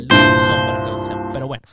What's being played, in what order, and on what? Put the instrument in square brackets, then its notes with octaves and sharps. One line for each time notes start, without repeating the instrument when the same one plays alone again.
[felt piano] C2 G2 A#2 [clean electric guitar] C5